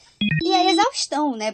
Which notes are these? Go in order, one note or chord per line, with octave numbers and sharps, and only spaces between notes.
G#3
D#3
E4